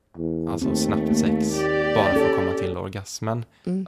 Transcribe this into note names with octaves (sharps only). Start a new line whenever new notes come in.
E2
D#2 A3 C4
A#3
G4 D5
C#4 A4